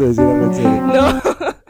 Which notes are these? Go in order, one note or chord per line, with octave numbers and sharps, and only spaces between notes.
D4
F#3
C4
C4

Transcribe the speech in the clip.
a decir algo en serio. No.